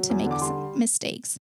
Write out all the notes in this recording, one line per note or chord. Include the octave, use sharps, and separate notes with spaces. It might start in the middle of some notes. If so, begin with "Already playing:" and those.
Already playing: F#3
E2
D3
D6
G3 C6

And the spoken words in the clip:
to make mistakes.